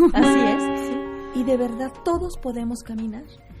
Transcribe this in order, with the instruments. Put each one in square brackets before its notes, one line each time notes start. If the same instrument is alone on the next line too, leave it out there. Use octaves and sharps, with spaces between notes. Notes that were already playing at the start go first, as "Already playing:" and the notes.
[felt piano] C#4 [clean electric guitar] G4 G#5